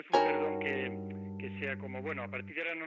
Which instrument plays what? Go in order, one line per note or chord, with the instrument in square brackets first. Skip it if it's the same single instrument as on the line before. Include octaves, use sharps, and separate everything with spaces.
[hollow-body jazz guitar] G2 D#4 F#4 A#4 C#5 G#5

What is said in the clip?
es un perdón que, que, sea como, bueno, a partir de ahora no